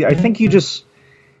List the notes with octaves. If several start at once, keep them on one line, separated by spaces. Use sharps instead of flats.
E3
F#3
C#3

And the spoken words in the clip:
I think you just,